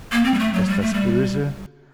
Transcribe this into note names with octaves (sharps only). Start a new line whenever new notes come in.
A#3
C4
G3
A3
F#3
G3
A3
G3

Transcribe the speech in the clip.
Dass das Böse